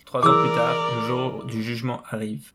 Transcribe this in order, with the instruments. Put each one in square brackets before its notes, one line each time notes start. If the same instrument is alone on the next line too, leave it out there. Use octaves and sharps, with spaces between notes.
[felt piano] E3 G#4 [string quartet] A#4 D5 [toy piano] D6 E6